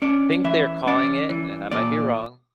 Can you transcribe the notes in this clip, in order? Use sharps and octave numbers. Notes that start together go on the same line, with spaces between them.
C#4 D5
E3 E5
C#4 D5
E3
A#2 D5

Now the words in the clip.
I think they're calling it, and I might be wrong.